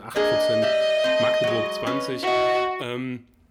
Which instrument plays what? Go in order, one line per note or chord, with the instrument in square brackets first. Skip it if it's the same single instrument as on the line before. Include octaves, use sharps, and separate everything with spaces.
[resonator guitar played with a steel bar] A#3 D4 G#4 [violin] D#5
[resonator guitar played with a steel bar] G3 D5 E5
A3 C4
F#3 G#3
C#4 B4
[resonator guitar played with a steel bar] E4 D#5 [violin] F#4